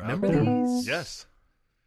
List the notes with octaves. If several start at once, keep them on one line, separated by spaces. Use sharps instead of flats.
G3
E3
D3
A2
B3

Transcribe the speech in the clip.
out Remember these? Yes.